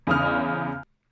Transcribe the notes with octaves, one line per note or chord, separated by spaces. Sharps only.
E2 C#3 D#6 F6